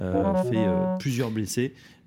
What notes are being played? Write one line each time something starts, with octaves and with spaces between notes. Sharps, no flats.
G2
G3
F#3
B2
F#3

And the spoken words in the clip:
fait plusieurs blessés.